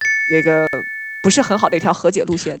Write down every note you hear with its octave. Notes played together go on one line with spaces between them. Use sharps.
A6 C#7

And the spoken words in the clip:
一个不是很好的一条和解路线。